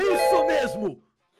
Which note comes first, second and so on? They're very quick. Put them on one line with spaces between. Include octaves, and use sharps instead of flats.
A#4 D5 G#5 C5 E5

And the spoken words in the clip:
Isso mesmo!